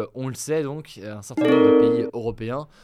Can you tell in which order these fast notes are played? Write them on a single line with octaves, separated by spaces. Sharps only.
D#4 D5 A4 C4 A#4